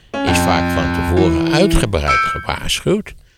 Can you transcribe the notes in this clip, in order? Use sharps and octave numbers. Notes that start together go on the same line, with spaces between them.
C#4
F2
E3
E6 G6 C#7 D7